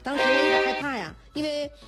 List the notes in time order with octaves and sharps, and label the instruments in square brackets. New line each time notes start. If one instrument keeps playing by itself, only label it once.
[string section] D#4 G4 [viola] C5